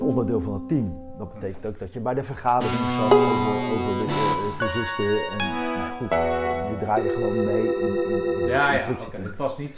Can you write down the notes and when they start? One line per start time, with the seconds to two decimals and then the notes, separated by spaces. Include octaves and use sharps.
0.01 C4
2.60 B2
3.11 G#4
4.08 D2 E4
4.60 C#5 A#5 F#6
5.40 B3 E4 G#5
6.12 E2 F#4 E5 F#5
6.96 F4 G4 B4 E6 A#6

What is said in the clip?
onderdeel van het team. Dat betekent ook dat je bij de vergaderingen zat over, over de eh, eh, cursisten. En nou goed, eh, je draaide gewoon mee in, in, in Ja, het ja, oké. instructieteam. Het was niet